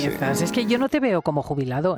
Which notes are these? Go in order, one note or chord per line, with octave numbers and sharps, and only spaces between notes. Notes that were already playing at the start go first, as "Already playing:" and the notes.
Already playing: C#3 F3 G#3 D4 D#4
C#3 F3 G#3 A#3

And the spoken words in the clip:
piezas. Es que yo no te veo como jubilado.